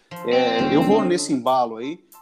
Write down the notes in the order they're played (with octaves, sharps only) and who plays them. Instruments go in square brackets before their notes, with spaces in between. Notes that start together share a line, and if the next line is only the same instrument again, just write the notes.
[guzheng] F3
[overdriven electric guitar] C4
[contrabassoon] D#1 [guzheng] D3 C#4
[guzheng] D#4